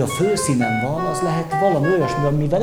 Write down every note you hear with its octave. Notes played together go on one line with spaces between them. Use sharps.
C#6
F5
C5
F#5
F#4
G4
C#5
F4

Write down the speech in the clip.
a főszínen van, az lehet valami olyasmi, amivel